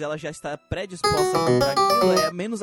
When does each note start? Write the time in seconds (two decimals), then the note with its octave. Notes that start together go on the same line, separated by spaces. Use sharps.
1.04 G#4
1.17 F#4
1.35 E3
1.47 B2
1.61 C#4
1.77 G4
1.90 D5
2.01 F#3
2.17 D#5